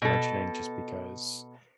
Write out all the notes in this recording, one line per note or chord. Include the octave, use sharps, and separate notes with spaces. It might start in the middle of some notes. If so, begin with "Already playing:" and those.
B2 A4